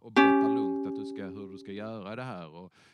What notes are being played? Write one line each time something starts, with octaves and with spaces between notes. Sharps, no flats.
C#4 G4